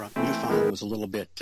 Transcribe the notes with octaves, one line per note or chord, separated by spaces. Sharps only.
E3 A3 C4
D#3 G#3 B3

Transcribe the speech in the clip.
MUFON was a little bit.